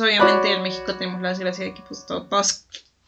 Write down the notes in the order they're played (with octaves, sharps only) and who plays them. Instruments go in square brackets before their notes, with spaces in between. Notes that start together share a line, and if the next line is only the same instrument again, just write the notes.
[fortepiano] F#4 C#5 D5 B5 F#6